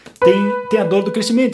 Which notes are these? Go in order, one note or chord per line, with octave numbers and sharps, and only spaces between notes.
B4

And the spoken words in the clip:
tem, tem a dor do crescimento.